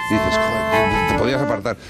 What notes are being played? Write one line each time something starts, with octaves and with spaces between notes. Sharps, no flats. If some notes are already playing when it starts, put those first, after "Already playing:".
Already playing: A5 C6
A3
A3
A3
A4 G#5 B5
A4
D4
D4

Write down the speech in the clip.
Dices, joder, te podías apartar.